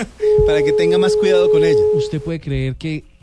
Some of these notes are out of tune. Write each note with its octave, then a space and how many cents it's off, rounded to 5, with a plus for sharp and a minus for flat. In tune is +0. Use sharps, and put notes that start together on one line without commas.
G#4 +35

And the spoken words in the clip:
para que tenga más cuidado con ella. Usted puede creer que